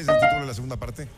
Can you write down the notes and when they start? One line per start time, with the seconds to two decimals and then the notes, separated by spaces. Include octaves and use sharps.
0.08 D#5
0.22 F5